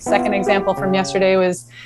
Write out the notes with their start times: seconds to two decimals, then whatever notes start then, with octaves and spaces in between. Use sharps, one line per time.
0.06 B3 E4 F4
0.46 G4
0.77 C#3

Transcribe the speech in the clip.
Second example from yesterday was